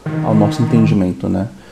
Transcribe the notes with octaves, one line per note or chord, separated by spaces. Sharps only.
D#3